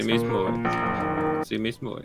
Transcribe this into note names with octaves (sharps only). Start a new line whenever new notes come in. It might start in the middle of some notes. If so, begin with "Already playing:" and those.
A#2
A#3
A#2
A#1
F#1
D#3
D#3